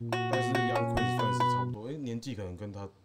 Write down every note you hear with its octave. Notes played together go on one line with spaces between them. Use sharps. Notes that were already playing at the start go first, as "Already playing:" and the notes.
Already playing: A#2
F#4
F#4
F#4
C#4
B2 F#4
B4
B4